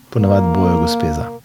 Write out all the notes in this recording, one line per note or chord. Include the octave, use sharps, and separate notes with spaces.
A#3